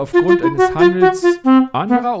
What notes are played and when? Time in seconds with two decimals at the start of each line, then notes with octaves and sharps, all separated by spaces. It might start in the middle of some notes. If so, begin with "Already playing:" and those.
0.14 F4
0.28 F4
0.43 E4
0.57 F#4
0.79 F4
1.01 F#4
1.22 F4
1.45 C4
1.89 B3